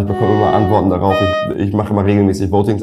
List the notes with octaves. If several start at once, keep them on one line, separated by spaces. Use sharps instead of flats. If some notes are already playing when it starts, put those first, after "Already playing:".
F#4
D#5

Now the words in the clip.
Ich bekomme immer Antworten darauf. Ich, ich mache immer regelmäßig Votings.